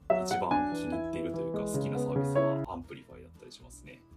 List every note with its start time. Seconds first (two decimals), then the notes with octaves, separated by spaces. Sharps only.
0.10 F#3 E5
0.31 F#3 F#5
0.51 D4 G#5
0.72 E3
0.92 E4
1.13 E3
1.34 E3
1.54 G#3
1.74 C#3
1.95 B3
2.16 C#3
2.35 E4 C#5